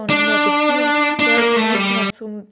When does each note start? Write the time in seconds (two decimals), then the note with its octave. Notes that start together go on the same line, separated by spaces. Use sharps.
0.10 D4
1.19 D4
1.37 A#3
1.56 A3
1.74 G3